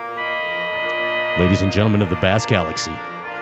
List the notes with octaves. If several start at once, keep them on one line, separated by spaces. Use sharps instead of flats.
D#5 B5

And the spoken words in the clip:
Ladies and gentlemen of the Bass Galaxy,